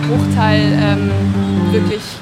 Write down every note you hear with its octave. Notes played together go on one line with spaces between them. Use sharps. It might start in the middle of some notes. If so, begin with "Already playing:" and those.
Already playing: D3
G2
D3
G2
G2
G2
G2
F3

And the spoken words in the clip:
Bruchteil ähm, wirklich